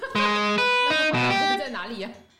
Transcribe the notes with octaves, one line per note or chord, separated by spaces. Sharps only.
G#3
B4
D#4
B2
G4